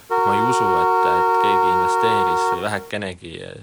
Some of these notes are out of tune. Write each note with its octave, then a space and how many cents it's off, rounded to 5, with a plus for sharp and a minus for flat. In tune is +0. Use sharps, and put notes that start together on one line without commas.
F#4 +0 A#4 -20